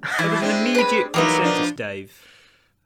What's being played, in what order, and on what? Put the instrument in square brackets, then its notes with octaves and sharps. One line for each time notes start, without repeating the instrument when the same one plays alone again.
[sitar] E3 [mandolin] E4
[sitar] G#3 C4 D4
[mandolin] B4 B5
[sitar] E3 F#3 E4 [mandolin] A#3 B3 D#4
[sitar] F3 D4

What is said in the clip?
there was an immediate consensus, Dave,